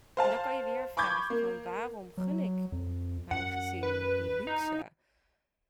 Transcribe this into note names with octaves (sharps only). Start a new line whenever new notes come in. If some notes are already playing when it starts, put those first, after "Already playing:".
C5 F5 A5
B5 C#6 D6 G6 G#6
A#3
F#3
F2
F#2 F#5
B4
D#4